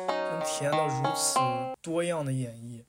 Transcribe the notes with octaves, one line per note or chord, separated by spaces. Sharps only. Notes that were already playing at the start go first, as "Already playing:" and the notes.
Already playing: F#3
C#4 D#4
D#3
D#3
C#4
C4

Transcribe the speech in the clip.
就能体验到如此多样的演绎。